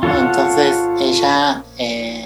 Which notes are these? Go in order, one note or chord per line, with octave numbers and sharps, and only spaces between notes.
F4 A4 C#5 F#5